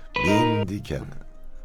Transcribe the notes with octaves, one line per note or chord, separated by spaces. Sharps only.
B4
D#4 A#4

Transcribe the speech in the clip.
bin diken.